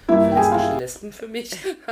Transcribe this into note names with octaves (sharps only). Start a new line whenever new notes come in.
G2 G3 A#3 E4 E5
G5
G#4 G#5
F4 F5